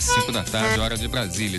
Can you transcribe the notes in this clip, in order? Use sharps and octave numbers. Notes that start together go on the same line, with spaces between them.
B4
A3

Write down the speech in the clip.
5 da tarde, hora de Brasília.